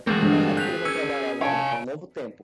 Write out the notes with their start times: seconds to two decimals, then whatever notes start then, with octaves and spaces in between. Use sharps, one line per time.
0.07 E3 G#3 A3 C4 F4 F#4 G#4 A#4
0.22 G2 D3
0.57 F#6 G6 B6 F7
0.85 C#4 E6 G#6
1.41 C#5 F5 G#5 A5